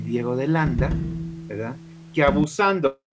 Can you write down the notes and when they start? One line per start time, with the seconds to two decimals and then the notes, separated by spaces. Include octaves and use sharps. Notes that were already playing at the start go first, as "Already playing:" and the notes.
Already playing: E3
0.66 E3
0.78 D3
0.91 E3
2.28 G3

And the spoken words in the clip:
Diego de Landa, ¿verdad? Que abusando